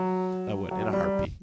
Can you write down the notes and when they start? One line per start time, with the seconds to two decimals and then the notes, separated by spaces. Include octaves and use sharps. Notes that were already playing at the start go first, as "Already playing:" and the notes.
Already playing: F#3
0.71 F#3
0.82 F#3
0.93 G3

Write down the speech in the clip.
I would in a heartbeat.